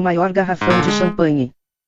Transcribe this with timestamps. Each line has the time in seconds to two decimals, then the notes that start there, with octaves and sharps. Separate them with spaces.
0.61 G#2
0.70 A#2
0.79 D3
0.88 G#3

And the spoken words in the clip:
maior garrafão de champanhe